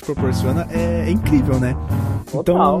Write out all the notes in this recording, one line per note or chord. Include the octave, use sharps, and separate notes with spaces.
F2 A2
F1 A3
G#1 D2 B2 D3
D#2
G2 A#2 C#3